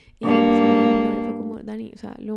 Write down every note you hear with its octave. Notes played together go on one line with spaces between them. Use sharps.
G2 A#3